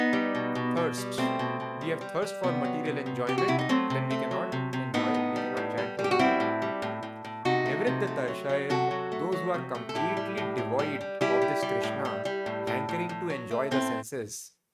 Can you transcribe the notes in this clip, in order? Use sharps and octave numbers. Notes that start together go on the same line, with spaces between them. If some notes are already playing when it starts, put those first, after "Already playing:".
Already playing: B3 D#4
G3
B2
B2
B2
G3
B2 A3 C4
B2
B2
G3
G3
G3
C3 B3
F#3
C3
C3
C3 G4
F#4
C3 E4
D#4
F#3 A3 C4
C3
A3
F#3
C3
C3
A2 B3 D#4
A2
G3
A2
G3
G3
G4
F#4
G3 C4 E4
A2
G3
A2
A2
A2
C3 D#4 F#4
A3
C3
A3
F#3
F#3
C3 F#4 A4
F#3
A3
F#3
C3
A3
A4
A2 E4 G4
G3
A2
A2
G3
G3
G3 E4 G4
G3
G3
A2
G3
G3
A2
A2
A2
A2
F#3
A3
A2 A3 C4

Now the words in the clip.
thirst. We have thirst for material enjoyment, then we cannot enjoy, we cannot chant holy name. Nivritta Tarshair those who are completely devoid of this Trishna, hankering to enjoy the senses,